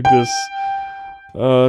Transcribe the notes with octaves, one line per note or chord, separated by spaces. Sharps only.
G5